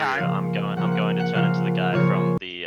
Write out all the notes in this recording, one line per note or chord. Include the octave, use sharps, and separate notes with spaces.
C#3 F3 A#3 F4 F5
C#3 F3 A#3 F4 F#5
F#5
F#5
C#3 F3 A#3 F4 F5
C#3 F3 A#3 F4 C#5